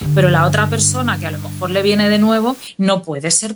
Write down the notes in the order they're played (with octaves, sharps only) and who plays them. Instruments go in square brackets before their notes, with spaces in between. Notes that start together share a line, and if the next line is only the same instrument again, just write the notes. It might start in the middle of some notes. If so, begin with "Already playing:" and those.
[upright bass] G2 D3